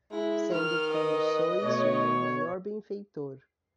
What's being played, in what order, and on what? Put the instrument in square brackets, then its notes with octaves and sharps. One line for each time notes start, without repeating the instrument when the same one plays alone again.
[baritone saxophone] G#3 [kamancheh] E4
[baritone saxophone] D#3 [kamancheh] F6
[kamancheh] B4 D#5
[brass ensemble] B2 C#5 [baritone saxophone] A3